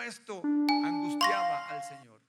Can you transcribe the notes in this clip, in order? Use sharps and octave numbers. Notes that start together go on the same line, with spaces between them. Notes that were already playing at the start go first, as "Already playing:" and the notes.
D4
G#5
F5 C6 C#6 A#6